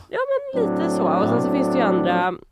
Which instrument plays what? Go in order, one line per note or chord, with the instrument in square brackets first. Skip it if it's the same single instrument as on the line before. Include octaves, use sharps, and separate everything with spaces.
[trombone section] A2 F#3 C4 D4